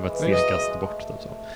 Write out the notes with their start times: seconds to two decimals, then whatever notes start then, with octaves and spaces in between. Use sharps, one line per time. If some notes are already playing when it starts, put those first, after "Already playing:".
Already playing: G#3
0.09 E3
0.22 E3
0.32 F#3 D#5
0.58 G#3
0.70 G#3
0.82 A3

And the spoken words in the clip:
var ett Ja, stenkast bort typ så.